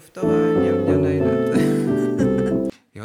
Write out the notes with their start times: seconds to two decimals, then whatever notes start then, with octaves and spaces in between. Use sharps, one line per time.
0.22 E3 A3 D4 A4
0.55 G2 F#3 C4 F#4
0.87 F#2 D3 F#3
1.20 B2 A3 C4 A4
1.52 D3 G3 B3 E4
1.86 B2 A3 D4 G4
2.18 C2 B2 G3 C4 A4
2.51 G3 C4 E4